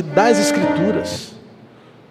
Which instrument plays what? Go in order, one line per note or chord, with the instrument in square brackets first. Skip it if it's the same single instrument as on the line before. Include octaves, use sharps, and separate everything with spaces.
[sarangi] D4
[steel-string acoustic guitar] F2 D#4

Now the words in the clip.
das Escrituras.